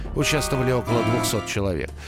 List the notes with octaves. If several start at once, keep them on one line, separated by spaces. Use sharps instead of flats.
F#3 G4 D#5
A2 F3 C4 D#4 E4 D6 F6 B6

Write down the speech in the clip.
участвовали около 200 человек.